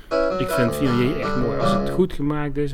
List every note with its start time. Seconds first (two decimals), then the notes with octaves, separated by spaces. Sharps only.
0.11 C#4 E4 B4
0.30 F#3
0.49 C#4 E4 B4
0.67 D2
0.85 D3 G3 D4
1.05 D2
1.22 D3 G3 D4
1.41 C#2
1.60 C#3 E3 G3 D4
1.78 C#2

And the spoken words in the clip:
ik vind Viognier echt mooi. Als het goed gemaakt is.